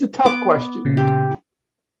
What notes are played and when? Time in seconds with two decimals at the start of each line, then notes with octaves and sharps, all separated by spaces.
0.25 B3 D6
0.85 A#2 C#3
0.97 G4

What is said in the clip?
the tough question.